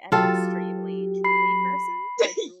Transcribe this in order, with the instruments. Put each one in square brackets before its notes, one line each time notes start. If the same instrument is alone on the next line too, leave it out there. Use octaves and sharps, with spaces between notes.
[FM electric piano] F#3 G4 [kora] F4 A4
[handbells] B5 C7